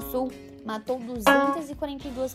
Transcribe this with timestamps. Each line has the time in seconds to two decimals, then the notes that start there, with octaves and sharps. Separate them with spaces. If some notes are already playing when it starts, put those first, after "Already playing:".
Already playing: C#3
1.27 C#4 C#5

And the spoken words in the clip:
Sul, matou 242